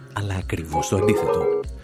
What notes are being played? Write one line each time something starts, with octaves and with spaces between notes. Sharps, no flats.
F#4 C5 G#5
F#4 G#4 A4 C5
E4 F#4 B4 F#5
A#4 C#5 A5 B5 D6
G#4 B4 F#5